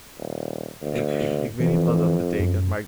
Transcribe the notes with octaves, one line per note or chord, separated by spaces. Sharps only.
D#1
D2
F2 E3
F#2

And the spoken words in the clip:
ik, ik, ik weet niet wat dat betekent, maar ik